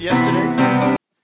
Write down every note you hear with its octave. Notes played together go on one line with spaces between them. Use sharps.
C3 E3 B3
C3 G3 B3 C4
D4